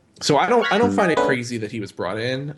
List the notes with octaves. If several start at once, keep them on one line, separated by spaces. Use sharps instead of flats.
C#6 F6 F#6 G#6 A#6 B6
G2
D#5 G#5
A3 B3 C#4 D4 B4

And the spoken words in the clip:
so I don't I don't find it crazy that he was brought in.